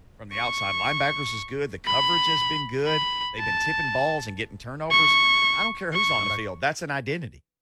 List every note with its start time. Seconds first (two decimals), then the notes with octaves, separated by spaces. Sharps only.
0.34 C#6
1.86 B5
2.87 B5
3.39 A5
4.91 C#6
5.94 C#6